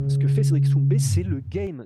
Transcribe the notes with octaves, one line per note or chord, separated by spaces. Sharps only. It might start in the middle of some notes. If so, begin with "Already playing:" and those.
Already playing: C#3
F2